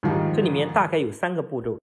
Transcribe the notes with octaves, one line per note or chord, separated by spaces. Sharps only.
G#2 D#3 F3 G3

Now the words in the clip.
这里面大概有三个步骤。